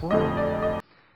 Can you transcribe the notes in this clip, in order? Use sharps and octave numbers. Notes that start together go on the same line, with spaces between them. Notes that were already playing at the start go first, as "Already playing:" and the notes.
F1 F2 D3 F3 D#5
D5
D#5